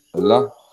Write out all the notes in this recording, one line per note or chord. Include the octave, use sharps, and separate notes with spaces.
F#4
G#4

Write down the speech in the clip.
¿verdad?